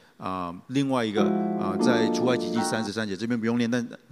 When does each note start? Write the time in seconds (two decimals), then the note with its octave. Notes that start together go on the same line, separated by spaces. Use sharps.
1.16 F3 G#3 E4 F#4
1.79 A#3 D4 F4 A4 D#5 A5
2.55 G5 A#5 C#6 E6 F#6 G6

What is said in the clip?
啊、呃、另外一个啊、呃，在出埃及记三十三节这边不用念，但